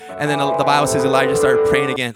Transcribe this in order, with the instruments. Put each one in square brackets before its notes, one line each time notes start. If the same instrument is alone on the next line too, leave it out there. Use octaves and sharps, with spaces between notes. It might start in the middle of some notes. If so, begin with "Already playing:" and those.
Already playing: [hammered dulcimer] F#5
F#2 E5
E3 D5
C3 C5
C3 B4
C3 A4
B3 B4
D3 C5
D3 D5
G3 F#5
D3 D5